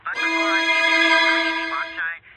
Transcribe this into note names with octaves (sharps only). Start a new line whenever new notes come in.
E4 B5 D#6 G#6 C7